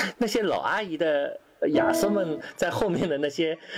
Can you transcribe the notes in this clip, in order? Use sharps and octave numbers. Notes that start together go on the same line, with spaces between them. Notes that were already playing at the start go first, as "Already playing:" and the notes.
B3 E4 D#5 E5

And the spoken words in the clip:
那些老阿姨的。亚瑟们在后面的那些